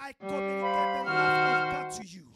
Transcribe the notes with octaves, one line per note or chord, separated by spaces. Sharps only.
G3
C5 F5 B5
D#3 F#4 C5 F6